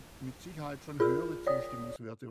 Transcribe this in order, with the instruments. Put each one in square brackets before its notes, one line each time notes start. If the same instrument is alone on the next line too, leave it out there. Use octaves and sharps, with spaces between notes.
[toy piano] F4 E6 [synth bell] G#4 A#4
[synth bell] C#5 D5 D#6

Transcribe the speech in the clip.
mit Sicherheit schon höhere Zustimmungswerte.